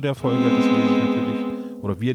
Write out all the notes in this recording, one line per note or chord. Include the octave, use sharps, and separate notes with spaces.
G#3 B3 C4